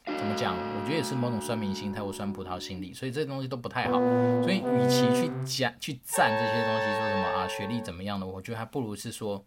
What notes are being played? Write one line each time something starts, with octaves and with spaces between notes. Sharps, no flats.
D4 F#4 F5
A#2 B3
C3 B3
A4 A#4 C#5 G5 A5 A#5